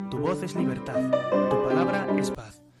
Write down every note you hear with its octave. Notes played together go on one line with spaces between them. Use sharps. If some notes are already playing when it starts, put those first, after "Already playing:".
Already playing: G3
D3
G3 C4
C3 D#5
D5
G3 D4 C5
G#4
C3 G4
G3 D4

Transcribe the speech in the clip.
Tu voz es libertad. Tu palabra es paz.